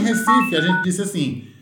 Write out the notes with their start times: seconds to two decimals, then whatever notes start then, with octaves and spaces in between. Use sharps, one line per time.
0.12 F#6
0.27 A5 C#6 E6 A#6
0.41 E7
0.57 F#6
0.69 A#5 F#6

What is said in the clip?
Recife a gente disse assim: